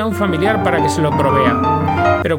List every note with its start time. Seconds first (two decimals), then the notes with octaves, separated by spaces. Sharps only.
0.11 F4
0.28 D4
0.45 A#2 G5
0.61 G3
0.78 D4 A5
0.96 D#3
1.12 G2 A#5
1.29 A3 D6
1.46 C3 D#6
1.63 D#3 A5
1.81 G2
1.88 G5
1.96 F4 F5
2.05 D#5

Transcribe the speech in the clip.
a un familiar para que se lo provea. Pero